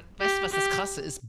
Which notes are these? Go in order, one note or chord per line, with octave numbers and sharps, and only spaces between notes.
G4
G4